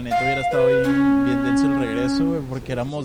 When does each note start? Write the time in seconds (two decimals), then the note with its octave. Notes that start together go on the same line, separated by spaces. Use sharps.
0.11 F5
0.51 B4
0.84 C#4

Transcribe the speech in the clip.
neta hubiera estado bien, bien denso el regreso, güey, porque Sí, éramos